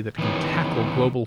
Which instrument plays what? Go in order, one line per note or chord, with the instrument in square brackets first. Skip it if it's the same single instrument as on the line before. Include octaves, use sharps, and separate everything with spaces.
[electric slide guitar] D#3 E3 B3 C#4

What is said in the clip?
that can tackle global